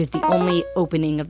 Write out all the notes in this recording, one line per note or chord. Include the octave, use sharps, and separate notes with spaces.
F#4
D#4
E5
G#4
C#5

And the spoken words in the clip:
is the only opening of